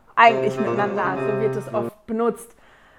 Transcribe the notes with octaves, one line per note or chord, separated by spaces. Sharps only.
C3
C3
A#2
C3
F#3
G#3
C#3
C3
A#2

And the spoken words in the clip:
eigentlich miteinander. So wird es oft benutzt.